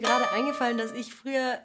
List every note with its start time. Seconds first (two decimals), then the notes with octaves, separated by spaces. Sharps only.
0.04 D5 D#5